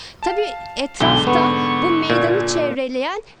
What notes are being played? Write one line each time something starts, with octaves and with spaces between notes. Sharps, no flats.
F5 A5
B1 G#2 D3 G7
B3 C#6
A#2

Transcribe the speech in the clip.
Tabii etrafta bu meydanı çevreleyen